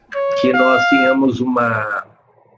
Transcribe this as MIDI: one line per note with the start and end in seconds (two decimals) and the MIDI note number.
0.15 0.51 73
0.54 1.14 77